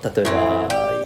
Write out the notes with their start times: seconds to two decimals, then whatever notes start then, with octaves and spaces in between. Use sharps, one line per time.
0.25 A2 E3 C4 E4
0.70 G4 D5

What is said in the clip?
例えば